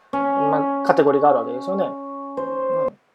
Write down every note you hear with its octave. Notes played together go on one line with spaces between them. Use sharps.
C#4
C5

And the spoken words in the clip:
まあ、カテゴリーがあるわけですよね。うん。